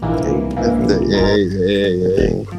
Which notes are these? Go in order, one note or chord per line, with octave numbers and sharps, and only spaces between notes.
A#1 G#2 E3 A#3
A#1 G#2 E3 A#3
A#2 G#3 D#4 A#4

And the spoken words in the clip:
Ey, ey, ey, ey,